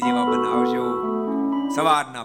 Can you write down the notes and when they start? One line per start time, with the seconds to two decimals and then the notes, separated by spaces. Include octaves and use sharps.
0.02 B3 B5
0.27 F#4 A4
0.53 B3
0.78 F#4 A4
1.03 A3
1.27 C#4 E4
1.52 D4 B5
1.78 A4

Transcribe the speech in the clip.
જેવા બનાવજો. સવારના